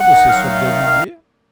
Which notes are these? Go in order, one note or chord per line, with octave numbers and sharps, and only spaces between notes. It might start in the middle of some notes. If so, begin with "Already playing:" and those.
Already playing: F#5
D#3
F#3 F5
A3
D#3
D#3